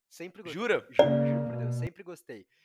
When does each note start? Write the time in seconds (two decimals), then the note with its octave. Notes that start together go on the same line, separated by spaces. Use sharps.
0.99 C#3 A#3 D5
1.49 B2